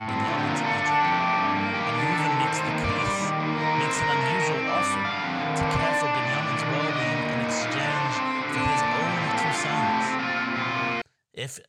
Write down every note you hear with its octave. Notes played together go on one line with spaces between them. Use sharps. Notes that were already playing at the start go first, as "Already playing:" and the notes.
Already playing: A2
C4
D3 F4
G4
A#3 F4
D3 A4
D4
F2 G4
A3
G2
A#3
D#3 G4
D4
D#3 A4
C4
D#3 C5
A#3
G2 D5
C5
G3 D5
D#3
A#3
D#3 A#4
C4
C5
G2 A#4
A3
D#3
C4
G2 D5
G3
D3 F5
C4
D#3
D4
C5
D3 D5
D4
A2 D5
D4
D#3
D4
D5
D3 D#5
A#3
A#2
D#4
D3 F5
D#5
D4 D5
C5
D3
C4
D3
D4
A#2 D5
C4
A2 G4
F4
A#3 A4
G4
D3 F4
A3
C3 G4
C4
A#2 F4
C4
C3 F4
A#3